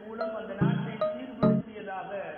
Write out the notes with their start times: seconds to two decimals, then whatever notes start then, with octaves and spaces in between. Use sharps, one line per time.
0.21 E5
0.61 C#3 E3 G3
1.01 D#5
1.43 C#3 F#3 A3 D#5